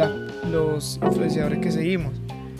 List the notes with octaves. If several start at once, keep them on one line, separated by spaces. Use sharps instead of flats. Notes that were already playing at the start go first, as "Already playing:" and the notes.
G#4 F#6
F3 G3 A3 B3 F#4